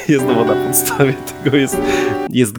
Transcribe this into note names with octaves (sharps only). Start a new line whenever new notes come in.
C3 G3 D4 G4
F#4
G4
F#4
B2 F#3 B3 D4 G4
G4
F#4
G4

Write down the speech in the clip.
jest no, na podstawie tego jest, jest